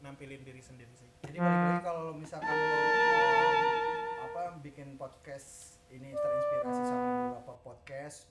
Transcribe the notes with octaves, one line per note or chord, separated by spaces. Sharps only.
F3
A#4 A5
D5
B3